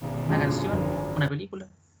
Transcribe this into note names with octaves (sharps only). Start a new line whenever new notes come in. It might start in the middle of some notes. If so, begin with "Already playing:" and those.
Already playing: G#1 B2 D#3
F#2 D3 F3 G#3
G#1 D3 F3